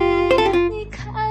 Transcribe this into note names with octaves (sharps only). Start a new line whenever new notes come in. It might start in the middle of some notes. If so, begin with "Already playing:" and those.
Already playing: F4 G4
C5
A4
G4
F4